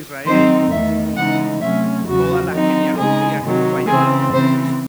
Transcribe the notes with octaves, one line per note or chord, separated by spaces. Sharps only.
D#3 F#3 C4 D#4 C5
E2 D#3 A3 E5
C#3 E3 G#3 D#4 F#5
C3 F#3 A3 C#4 E5
E2 C#3 F#3 F#4
D#3 F#3 C4 D#4
C#3 G#3 D#4 G#4
C3 D#3 F#3
C#3 E3 C4 G#4
C#3 E3 C4 C5